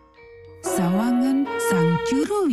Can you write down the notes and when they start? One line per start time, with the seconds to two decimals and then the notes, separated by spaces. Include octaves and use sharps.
0.64 E4 F#4 C#5
1.46 A#4 A#5